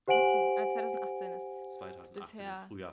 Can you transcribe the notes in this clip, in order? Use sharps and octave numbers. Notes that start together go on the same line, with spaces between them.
G4 C5 F#5 G#5 D7 F#7